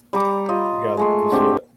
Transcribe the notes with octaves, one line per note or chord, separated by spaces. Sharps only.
G3 A#5 D6
F4 D#5
G#3 A3 C6
D3 C4 G4